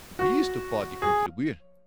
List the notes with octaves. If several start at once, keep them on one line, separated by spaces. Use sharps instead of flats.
F#4
G#4